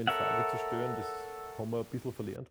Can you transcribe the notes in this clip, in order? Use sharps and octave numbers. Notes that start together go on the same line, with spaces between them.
A4 A#4 C#5 E5 F#5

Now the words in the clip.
in Frage zu stellen, das haben wir ein bisschen verlernt